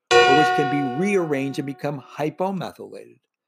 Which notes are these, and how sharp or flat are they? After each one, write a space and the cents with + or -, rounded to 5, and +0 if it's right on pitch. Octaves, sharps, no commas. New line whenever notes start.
F#4 -15 B4 -45